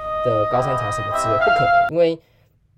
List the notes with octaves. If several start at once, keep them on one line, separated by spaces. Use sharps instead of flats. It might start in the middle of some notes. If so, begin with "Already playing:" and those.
Already playing: D#5
G#3 B3 E4 G4
C4 E4 G4 E5
F5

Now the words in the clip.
的高山茶什么滋味，不可能，因为。